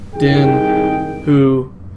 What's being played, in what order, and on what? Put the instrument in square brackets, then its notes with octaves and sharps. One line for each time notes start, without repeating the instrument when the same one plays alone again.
[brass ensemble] C2 D#3 G#4 G5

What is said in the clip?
Din, who